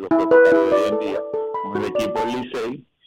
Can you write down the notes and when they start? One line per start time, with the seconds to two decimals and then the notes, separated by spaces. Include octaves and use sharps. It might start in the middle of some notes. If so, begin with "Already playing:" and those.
0.11 E4
0.31 B4
0.52 E4
0.72 D5
0.92 A4
1.14 D5
1.34 A4
1.54 B5
1.75 F#4
1.95 D5
2.16 A5